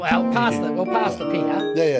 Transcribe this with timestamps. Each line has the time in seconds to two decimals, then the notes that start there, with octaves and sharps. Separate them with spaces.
0.11 B2 E3 A#3 C4
0.44 D3
0.86 E3 F4 F#4 D5
1.20 D#3 D4 E4 D5
1.60 G#4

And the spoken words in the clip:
well, past the well, past the pier. Yeah, yeah.